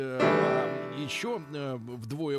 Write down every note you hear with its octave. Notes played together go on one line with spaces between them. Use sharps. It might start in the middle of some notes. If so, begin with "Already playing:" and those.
E3 G3 A3 D4